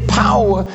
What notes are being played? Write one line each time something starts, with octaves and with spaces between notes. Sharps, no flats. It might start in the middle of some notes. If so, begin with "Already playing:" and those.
Already playing: C#2 B2
F#3 G#3